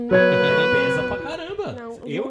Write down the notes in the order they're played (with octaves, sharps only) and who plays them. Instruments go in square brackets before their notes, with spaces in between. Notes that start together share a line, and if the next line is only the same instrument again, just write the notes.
[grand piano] F#3 C#5 G#6 [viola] B4